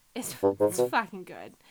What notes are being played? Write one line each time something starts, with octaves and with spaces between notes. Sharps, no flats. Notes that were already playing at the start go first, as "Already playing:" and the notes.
G2
G#2
B2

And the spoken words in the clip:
is it's fucking good.